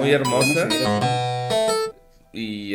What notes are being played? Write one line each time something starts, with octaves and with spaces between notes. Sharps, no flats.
B5
G#5
D#4
G#2
B2
A3
A4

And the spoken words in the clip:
van a hermosa. seguir haciendo. Y